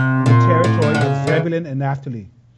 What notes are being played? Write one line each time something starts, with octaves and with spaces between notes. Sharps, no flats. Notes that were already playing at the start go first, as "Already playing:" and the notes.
Already playing: C3
A#2
A2
A2
D3
C#3
E3